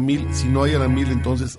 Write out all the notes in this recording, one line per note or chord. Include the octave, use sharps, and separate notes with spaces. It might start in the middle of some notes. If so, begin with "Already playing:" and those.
E2 C#3